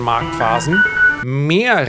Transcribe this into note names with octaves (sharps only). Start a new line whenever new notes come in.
E3
G6
A#5
F#6
A4
F#6
D4